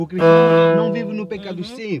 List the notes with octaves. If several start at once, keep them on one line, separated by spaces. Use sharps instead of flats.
E3